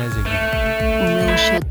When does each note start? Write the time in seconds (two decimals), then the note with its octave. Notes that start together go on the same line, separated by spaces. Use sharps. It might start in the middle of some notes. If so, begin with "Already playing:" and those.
Already playing: C#4
0.26 A3
1.28 E4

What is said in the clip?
de seguir. Un nuevo shot